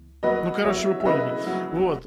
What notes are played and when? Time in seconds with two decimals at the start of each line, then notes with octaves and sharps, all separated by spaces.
0.23 F#3 B4 D#5
0.64 F#3 C#5 E5
1.00 E5
1.05 C#3 B4 D#5
1.47 F#3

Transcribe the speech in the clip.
Ну, короче, вы поняли. Вот.